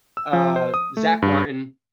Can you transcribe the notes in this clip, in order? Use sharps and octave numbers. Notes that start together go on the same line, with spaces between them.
E6
F3
C5
D#6
A3
G2